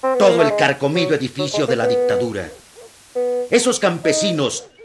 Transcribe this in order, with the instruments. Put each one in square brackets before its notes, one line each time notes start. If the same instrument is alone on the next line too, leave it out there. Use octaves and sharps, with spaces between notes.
[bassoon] C4
B3
A#3
A3
G#3
F#3
F#3
G#3
A#3
B3
B3
D#4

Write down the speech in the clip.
todo el carcomido edificio de la dictadura. Esos campesinos